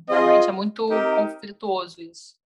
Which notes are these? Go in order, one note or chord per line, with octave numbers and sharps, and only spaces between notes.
C4 F4 G#4 D#5
C4 D#4 G4 A#4